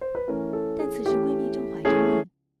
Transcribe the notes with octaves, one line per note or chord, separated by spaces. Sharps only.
C5
B4
E3 A3 C#4 A#4
A4
G#4
E3 A3 C#4 G4
E3 A3 C#4 G#4